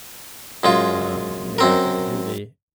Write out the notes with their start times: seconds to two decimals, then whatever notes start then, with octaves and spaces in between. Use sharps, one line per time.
0.64 F#2 G#3 F4
1.58 F#2 C4 A#4